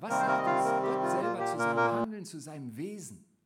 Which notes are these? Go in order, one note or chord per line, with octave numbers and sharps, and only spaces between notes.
C3 D#3 G3 A#3 C4 A#4
C5
A#3 A#4
D#5
F4 F5
A#3 A#4
G4
F4
A#2 A#3 F4
G4
A#3 A#4
A#3 A#4